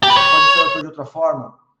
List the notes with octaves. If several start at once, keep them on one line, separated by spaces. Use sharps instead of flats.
G4
B4
C#5